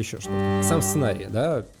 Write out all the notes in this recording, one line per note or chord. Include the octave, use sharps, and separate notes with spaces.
G2 G4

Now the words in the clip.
еще что-то. Сам сценарий, да,